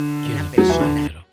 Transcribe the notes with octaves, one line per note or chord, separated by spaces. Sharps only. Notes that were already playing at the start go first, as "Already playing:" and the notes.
Already playing: D3
F#3
E3
D3